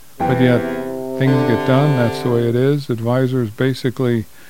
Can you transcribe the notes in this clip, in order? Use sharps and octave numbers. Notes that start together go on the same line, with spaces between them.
E2 C3 E3 G5
D3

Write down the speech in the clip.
But yet, things get done. That's the way it is. Advisors basically